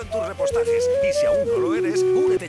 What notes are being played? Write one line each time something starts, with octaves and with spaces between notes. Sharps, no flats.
E5
C#5
A#4
A#4
B4
C#5
D5
C#5
A#4
F#4
E4
F#4
E4
F#4